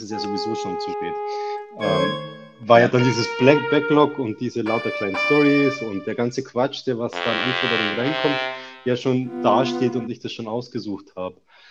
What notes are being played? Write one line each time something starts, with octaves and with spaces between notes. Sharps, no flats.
G#4
D#3 A3 C5 C#5 C#6 G#6
A#4
D5
D5
F2
C3
B3 F4